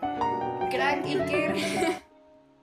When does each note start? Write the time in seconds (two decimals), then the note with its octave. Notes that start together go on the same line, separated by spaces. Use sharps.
0.02 D4 F#5
0.17 A#3 A#5
0.31 B2
0.41 B2 G5
0.61 F#3 G5
0.75 F#3 E5
0.89 C#4 F#5
1.04 D3
1.19 F#2 E5
1.33 F#2 D5
1.47 G3 E5
1.62 G3 E5
1.76 G3 F#5